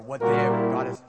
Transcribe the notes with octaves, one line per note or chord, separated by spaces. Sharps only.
A#2 G3 A#3 F#4 A#4
E4 G4